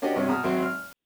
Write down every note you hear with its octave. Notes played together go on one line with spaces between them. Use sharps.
C#4 D4 F#4 G4 D#5
G2 C3 C#4 C#6
B2 A#5 D#6 F6
G#1 F#3 C4 E5
F6